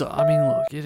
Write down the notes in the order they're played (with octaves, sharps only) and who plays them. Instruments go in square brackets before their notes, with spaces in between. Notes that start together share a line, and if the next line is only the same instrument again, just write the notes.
[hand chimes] E5